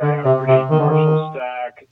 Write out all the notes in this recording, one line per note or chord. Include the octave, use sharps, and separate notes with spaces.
D3
C3
C3
D#3
D3
D#3